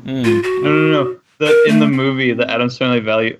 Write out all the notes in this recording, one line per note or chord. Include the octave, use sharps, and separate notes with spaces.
F4
F#4
A#4
A3
C4